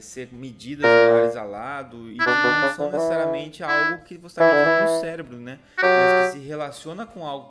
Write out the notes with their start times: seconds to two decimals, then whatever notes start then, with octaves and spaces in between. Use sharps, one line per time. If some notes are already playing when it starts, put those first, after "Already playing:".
0.83 A#2 A#4
2.20 E4
2.26 B2 D4
2.44 B2
2.62 C#3
2.79 D3
2.93 D3
2.98 E3
3.68 E4
4.40 E3 E4
4.53 D3
4.65 E3
5.78 F#4
5.83 F#3 G4